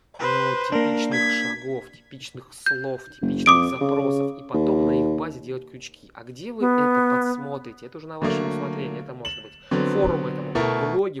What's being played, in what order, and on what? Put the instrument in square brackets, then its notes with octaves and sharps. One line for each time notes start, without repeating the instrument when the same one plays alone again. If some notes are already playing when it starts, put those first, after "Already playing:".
[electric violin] B4 C5
[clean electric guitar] A#3 D4 [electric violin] A#4
[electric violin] G#6 B6
[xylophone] G6
[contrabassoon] F#1
[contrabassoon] F2 [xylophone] D6 D#6 D7
[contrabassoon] C#3
D#2
[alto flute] B3
[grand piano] D3 F#3 A3 A#3
E7 F#7
D3 F#3 B3 C4
B2 A3 E4 A4 A#4